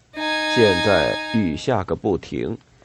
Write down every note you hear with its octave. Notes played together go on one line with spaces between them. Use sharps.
D#4 G#5